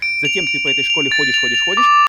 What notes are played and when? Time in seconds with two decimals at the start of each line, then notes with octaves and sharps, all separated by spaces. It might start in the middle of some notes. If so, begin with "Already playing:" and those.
0.02 D7
0.25 F7
0.47 D7
0.67 F7
0.90 F7
1.12 A6
1.34 F7
1.55 F7
1.77 D6